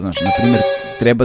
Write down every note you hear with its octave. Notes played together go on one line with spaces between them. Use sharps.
C#5
G5
C#5
G4
C#5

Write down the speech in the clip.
znači, na primjer, treba